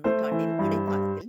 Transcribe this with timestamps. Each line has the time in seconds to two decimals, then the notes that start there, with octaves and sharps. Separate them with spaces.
0.04 A3 C5
0.32 E3
0.59 G2
0.88 G2